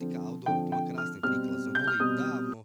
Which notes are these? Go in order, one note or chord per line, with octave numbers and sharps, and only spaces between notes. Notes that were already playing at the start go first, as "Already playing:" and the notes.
Already playing: D3 F3 C4
D3 F3 C4 G5
G5
F6
B2 G3 C4 F6
G6
F6
B2 G3 C4 D#6